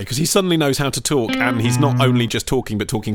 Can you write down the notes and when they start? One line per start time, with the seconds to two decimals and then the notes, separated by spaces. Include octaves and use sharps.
1.29 C4
1.64 B2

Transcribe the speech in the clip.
Because he suddenly knows how to talk, and he's not only just talking, but talking